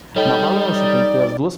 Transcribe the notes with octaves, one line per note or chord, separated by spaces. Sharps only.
G3 D#4 A4 C#5 D#5 G5
D5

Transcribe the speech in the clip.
uma balança, tem que ter as duas